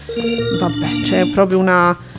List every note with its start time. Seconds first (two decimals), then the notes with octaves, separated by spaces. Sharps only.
0.09 A#4
0.16 A#3
0.24 A#4
0.38 A#2 A#4
0.54 D4
0.61 A#2
0.69 D4
0.84 A#3
1.06 A#3